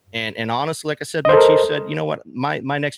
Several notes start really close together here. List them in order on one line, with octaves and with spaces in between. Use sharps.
D#5 C5 A4 A#4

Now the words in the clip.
And and honestly, like I said, my chief said, you know what, my my next